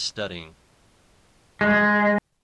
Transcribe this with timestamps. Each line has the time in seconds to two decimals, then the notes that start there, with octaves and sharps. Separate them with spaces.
1.61 G#3